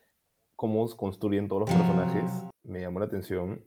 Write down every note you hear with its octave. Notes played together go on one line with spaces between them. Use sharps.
C3 F3 F#3